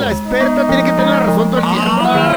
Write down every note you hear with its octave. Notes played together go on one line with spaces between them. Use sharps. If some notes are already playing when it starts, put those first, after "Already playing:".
Already playing: G#3
G#3
D#4
B3
F3
G#3
F3
A#3
F#3
E4
D#3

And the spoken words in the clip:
la experta tiene que tener la razón todo el tiempo. Ahora No.